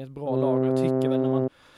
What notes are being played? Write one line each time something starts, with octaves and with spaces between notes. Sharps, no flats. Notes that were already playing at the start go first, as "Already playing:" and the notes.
C3